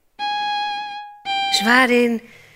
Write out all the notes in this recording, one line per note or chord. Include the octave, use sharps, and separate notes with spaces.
G#5
G5